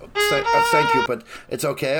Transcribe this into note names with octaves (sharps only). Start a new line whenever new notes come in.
G#4
A#4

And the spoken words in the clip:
th- uh, thank you, but it's okay.